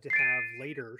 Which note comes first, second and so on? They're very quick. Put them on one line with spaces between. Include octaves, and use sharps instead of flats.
C7 A6 D7 D#7